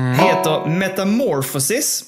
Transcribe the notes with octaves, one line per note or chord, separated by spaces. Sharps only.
F#3 E4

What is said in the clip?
heter Metamorphosis.